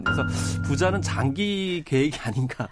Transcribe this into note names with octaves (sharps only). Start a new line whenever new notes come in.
E1 E2 G2 F6